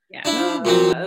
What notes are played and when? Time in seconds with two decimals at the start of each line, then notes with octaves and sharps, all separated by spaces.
0.25 D4 E4
0.65 A#2 F#3 C4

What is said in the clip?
Yeah. Uh, mm.